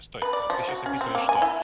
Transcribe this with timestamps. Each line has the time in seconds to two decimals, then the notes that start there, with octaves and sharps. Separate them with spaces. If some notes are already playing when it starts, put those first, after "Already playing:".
0.22 B4
0.33 D5
0.50 F3
0.69 F#4
0.86 C#4
1.01 C4
1.15 A#3
1.29 G#5
1.42 E4